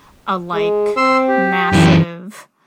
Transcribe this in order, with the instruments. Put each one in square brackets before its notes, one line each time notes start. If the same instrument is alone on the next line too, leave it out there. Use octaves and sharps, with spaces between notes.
[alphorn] G#3
[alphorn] C4 [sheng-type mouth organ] C6 E6
[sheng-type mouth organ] G4
[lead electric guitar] F#2 E3 [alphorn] C#3